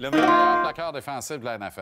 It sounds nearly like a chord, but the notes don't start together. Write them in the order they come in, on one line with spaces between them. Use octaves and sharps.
D#4 A#3 F#4 F4